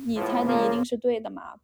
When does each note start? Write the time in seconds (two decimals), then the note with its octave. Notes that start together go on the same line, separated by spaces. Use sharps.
0.15 A2 F3 G#3 B3
0.44 C#3 F3 A#3